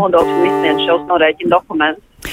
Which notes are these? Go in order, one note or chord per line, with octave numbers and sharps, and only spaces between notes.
D3 G4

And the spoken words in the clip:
nodokļus un izsniedz šos norēķinu dokumentus.